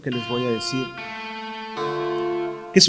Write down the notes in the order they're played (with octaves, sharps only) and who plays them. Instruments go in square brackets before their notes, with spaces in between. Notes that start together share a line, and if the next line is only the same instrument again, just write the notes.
[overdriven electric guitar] F4
A3
[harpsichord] D3 [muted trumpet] F4